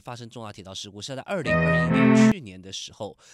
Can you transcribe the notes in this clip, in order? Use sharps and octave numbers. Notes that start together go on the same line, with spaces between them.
E2 D#5
C3 A3